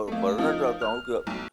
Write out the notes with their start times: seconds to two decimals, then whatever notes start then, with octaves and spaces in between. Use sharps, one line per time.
0.08 A3 A#3
0.38 F3 D#4
0.81 F6
1.27 B1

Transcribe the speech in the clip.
مرنا چاہتا ہوں کہ